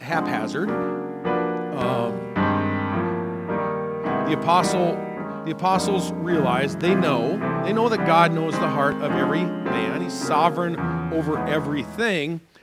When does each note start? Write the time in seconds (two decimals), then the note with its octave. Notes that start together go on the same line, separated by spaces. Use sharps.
0.11 D3 F3 G#3 C4
0.67 C#3 F#3 A#3 D4 F#4
1.24 F3 A#3 D4 F#4 B4
1.80 B2 G3 A#3
2.36 G2 D#3 G#3 C4
2.92 A2 F3 A#3
3.48 D#3 G3 A#3 D#4
4.04 C3 D#3 G#3 B3 E4
4.60 E3 G3 A#3 D#4 F#4
5.17 D#3 G#3 C#4
5.72 F2 D3 G3 A#3 D#4
6.28 F#2 C#3 E3 G#3
6.84 C3 E3 G#3 C4 F4
7.41 C2 C3 E3 A3 C4
7.97 E3 G3 B3
8.52 D#3 G#3 C4
9.08 D3 F3 G#3 C#4
9.65 C#3 F#3 A3 C4
10.21 C#3 F#3 A#3
10.77 E2 C#3 F3
11.33 A2 E3 G#3 B3 D#4